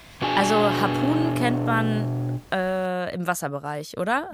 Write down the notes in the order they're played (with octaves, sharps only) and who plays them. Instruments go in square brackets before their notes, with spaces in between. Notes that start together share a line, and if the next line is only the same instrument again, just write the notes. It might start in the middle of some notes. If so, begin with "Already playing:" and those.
[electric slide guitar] B2 D4 F#4 G#4 G#5